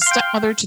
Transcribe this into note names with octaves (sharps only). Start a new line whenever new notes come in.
F5 G5 C6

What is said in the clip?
stepmother to